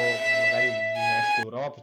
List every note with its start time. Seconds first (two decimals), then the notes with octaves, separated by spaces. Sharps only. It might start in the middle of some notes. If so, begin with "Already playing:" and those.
Already playing: E5
0.97 G#5